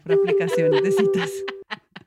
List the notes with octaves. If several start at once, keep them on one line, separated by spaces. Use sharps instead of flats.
G4
A4
G4
B4
G4